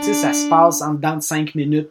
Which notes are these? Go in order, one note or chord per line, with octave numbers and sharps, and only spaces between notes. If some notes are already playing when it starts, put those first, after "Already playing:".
Already playing: D4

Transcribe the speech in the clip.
Tu sais, ça se passe en dedans de 5 minutes.